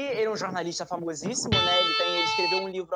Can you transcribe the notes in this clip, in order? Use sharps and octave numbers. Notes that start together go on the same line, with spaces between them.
A4